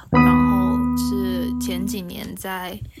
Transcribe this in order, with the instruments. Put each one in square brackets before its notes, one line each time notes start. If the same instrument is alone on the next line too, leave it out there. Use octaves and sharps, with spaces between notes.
[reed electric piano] D#2 B3 B5 D#6